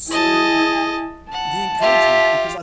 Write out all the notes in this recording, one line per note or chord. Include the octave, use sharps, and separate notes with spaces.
E4 G#4 D#5 A5
F#5 A5
F4 G4 E5